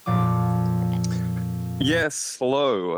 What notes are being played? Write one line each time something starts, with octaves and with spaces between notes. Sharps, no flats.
F2 A#2 F3 D6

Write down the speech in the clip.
Yes, hello.